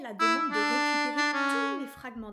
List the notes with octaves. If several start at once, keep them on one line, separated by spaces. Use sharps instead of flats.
E4
D4
D4
C#4